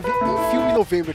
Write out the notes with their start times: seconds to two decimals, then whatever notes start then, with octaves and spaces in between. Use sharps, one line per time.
0.04 B4
0.21 A3
0.37 E4
0.54 E4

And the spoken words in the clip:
ver um filme em novembro,